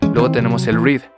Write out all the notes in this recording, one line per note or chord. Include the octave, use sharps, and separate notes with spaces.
E3 F3 G#3 C#4
D#3 E3 G3 C4
C3 F#3
E3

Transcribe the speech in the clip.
Luego tenemos el read,